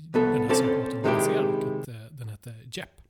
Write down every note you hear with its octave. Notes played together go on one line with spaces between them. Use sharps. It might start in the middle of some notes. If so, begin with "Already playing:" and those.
C2 B3 A4
C4 C#4 A4 D5 A5
C3 D#3 G#3 C#4 E4 G4